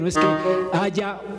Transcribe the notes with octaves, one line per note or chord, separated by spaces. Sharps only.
D#3
F#3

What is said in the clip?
no es que haya